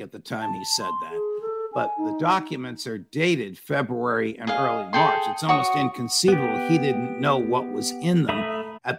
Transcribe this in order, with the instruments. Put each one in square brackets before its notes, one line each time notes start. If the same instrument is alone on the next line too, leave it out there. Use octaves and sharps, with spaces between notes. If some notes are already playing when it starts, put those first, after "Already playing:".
[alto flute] A5
C6
G#4
A4
G#5
D#4
[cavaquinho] G#4 D#5 F5
G#4 A4 G5 C6
F#4 C#5 C#6 D#6
[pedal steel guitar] B3 G4
A3 E5 A#5 B5 D#6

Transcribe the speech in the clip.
at the time he said that but the documents are dated February and early March. It's almost inconceivable he didn't know what was in them at